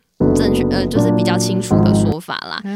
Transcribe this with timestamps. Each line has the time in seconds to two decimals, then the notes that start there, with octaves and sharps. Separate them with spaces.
0.20 F#1 F#2 D3 F#3 B3
0.95 A#2 F#3 D4
1.71 G#1 G#2 F3